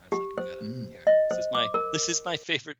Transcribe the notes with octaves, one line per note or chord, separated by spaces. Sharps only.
G4
C5
D#5
C5
D6
A#4